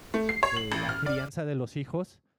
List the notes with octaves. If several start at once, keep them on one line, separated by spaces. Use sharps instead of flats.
A3
C7
C#5
F#7
A1
F6
D5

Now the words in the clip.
de la crianza de los hijos,